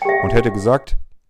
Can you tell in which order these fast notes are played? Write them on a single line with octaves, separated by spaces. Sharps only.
G5 G4 E5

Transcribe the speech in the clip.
Und hätte gesagt,